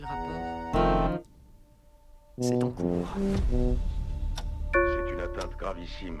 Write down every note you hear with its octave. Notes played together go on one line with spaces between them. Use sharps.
E2 F#5 A#5
F1 F#2 D#3 F3 A3 C4 F4 C5
B2
F2
G3
B2
F4 C#5 C#6 F#6 A6 D7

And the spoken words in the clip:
le rapport? C'est en cours. C'est une atteinte gravissime